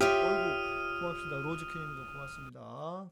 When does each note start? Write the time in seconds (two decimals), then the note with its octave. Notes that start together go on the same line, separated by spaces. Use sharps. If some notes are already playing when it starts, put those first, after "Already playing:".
0.01 F4 G4 C#5 E5 D#6 F6 D#7